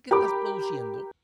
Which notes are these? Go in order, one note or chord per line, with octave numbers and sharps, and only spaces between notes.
G4 A#4 B5 D6